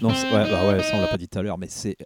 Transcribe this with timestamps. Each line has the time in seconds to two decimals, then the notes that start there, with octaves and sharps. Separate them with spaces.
0.09 C4
0.45 D#4
0.79 D#4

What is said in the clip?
Non, non, ouais, bah ouais, ça on l'a pas dit tout à l'heure, mais c'est